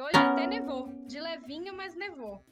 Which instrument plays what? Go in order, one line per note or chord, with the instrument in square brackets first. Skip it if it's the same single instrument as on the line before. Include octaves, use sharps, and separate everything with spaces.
[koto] B3 C#4 A#4